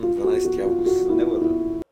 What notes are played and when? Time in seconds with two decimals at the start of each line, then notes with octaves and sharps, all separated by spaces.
0.03 F4
0.24 F#4
0.45 F#4
0.66 F4
0.86 F#4
1.10 E4
1.14 F4
1.41 E4